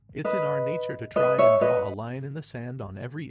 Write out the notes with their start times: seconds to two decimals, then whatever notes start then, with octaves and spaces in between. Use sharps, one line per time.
0.25 B4 D#5
1.16 B4 D#5
1.38 C#5 E5
1.61 B4 D#5